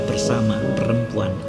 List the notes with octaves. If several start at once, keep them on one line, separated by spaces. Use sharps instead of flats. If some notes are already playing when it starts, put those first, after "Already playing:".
Already playing: G#3
G#1 G2 E3
C#2 C3 D#3 G3